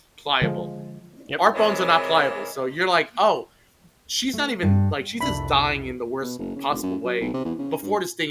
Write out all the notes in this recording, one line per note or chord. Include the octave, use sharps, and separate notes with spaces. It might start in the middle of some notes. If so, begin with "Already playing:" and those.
D3 F3 G#3
C3 E3 G#3 A#4 C#5
A3
G2
C2 F2 D4 E5 B5
B2
F#1
C#3
F1
F#2
F#3
B1
C3
E2
C#3
G2